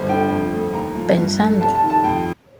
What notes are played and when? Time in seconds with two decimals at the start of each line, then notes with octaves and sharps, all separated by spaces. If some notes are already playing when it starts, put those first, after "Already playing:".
Already playing: G1 C5
0.09 D3 G5
0.30 F2
0.52 A3
0.73 D#2 A#5
0.95 F3
1.17 G2
1.39 A3
1.61 F1 A5
1.75 A5
1.82 D#3
1.90 A5
2.04 F2 G5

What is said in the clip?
pensando